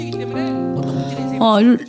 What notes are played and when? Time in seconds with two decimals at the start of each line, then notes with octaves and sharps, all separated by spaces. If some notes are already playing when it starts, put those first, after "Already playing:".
Already playing: A#2
0.13 G4
0.33 C4
0.55 F3
0.75 C#3
0.96 C#3
1.17 C4